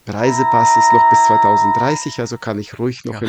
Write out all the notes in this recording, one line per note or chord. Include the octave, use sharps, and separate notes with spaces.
E4 A#5